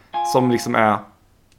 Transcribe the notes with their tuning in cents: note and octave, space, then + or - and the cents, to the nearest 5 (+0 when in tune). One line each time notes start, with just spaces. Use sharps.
F4 +0 G#5 +5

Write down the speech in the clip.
Som liksom är